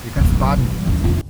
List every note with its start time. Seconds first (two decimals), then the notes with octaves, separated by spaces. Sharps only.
0.17 D1 A#3
0.31 B1
0.57 E3
0.87 E2 D3
1.04 D3 F4